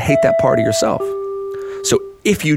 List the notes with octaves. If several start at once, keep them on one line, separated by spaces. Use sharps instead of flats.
E5
G4